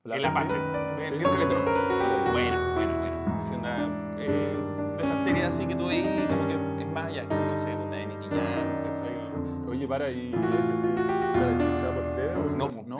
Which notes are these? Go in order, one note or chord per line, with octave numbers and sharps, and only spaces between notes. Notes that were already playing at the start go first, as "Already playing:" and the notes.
F#2 D#3 A#4
B4
D5
F#2 D3 C#5
B4
C5
A#4
B4
F#4
G4
E2 B2 F#4
F#4
E4
G#2 E3
D4
G2 D#3 D4
D4
D4
C#4
F2 C3 E3 D4
D#4
D#4
D4
G2 D#3 C#4
G2 D3 D#4
F#2 D#3 D4
D#4
F2 D3
A2 E3 F4
F#4
F4
F4
F#4
G4
F#4
E2 B2 F4
D4
F#2 D3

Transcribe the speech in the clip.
el Apache. Vi un capítulo. No la vi. Buena, buena, buena. Eh, de esas series así que tú veí, como que es más allá, es como, no sé, pues la de Nicky Jam, ¿cachai? Oye, para, ¿y, es, caracterizada por TV o es no, con, ¿no?